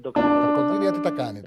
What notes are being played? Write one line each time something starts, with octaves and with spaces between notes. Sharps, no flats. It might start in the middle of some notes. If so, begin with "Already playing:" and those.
D4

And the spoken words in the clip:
το, κα- δεν Ε, Τα το αποδητήρια τι τα καταλαβαίνω.